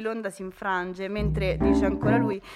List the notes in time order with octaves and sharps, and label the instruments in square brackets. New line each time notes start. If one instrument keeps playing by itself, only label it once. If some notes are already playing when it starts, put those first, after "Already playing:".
[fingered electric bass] B1 D#3
[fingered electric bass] C2 A3 C#4 [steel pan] D4 E4 G4
[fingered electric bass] B2 A3 C#4 [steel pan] B3 D#4 E4